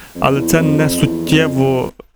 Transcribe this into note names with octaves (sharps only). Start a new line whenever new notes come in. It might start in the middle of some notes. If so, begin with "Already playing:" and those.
F2
E2
F2
F2
E2
F2
F2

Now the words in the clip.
але це не суттєво,